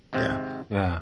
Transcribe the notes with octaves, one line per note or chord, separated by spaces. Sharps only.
G#1 G#2 C3 C4